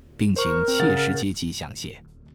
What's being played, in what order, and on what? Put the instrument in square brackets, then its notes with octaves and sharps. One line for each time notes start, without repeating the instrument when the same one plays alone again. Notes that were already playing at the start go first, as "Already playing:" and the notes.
[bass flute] A#4 [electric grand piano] C5 C#6
[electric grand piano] C4
C#3 F#5 A6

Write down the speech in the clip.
并请切实接济饷谢。”